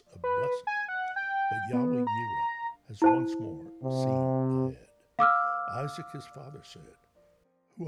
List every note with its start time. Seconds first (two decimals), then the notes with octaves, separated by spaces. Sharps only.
0.24 B4
0.67 G#5
0.88 F#5
1.16 G5
1.73 B3
2.07 A#5
3.02 E4 C5 A5
3.82 C3
5.19 F5 D6 E6 F6